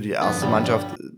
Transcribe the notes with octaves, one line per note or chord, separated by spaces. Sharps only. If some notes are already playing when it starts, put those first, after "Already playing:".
G2 D3 F3 B3
G3
G3